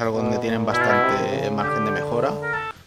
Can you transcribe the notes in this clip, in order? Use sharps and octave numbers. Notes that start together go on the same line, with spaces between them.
B2
A#2
B2 E4
F4
E4
C3
C#3
D3 G4
A#4
A4